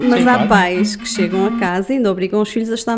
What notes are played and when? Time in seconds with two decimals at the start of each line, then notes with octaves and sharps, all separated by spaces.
0.01 C#4
0.13 B3
0.26 A#3
0.38 G#3
0.49 F#3
0.75 G#3
0.99 A#3
1.15 G#3
1.31 A#3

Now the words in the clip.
Mas Sim, há pais que chegam a casa e ainda obrigam os filhos a estar